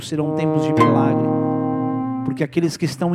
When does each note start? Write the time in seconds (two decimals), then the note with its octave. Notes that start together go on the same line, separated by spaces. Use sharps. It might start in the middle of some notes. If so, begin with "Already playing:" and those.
0.20 D#3
0.77 A#2 C4 C6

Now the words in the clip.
serão tempos de milagre. Porque aqueles que estão